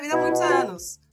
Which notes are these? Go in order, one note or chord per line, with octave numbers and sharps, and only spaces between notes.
B2 E4
B2
F4
B2